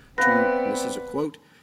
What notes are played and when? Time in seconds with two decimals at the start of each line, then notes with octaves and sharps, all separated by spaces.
0.18 B3 C4 B4 D5 F5 A#6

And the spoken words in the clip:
to, this is a quote,